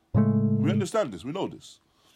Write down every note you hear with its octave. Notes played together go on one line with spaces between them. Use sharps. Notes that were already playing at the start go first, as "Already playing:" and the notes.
A2 C#3 G#3 A3